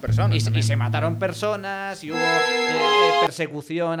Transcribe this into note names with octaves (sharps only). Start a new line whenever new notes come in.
A2 A#3
B3 A#4 A5 E6 G#6 C7
G#4 F5 G#5 C6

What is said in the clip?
personas. Y, se mataron personas y hubo eh, eh, persecución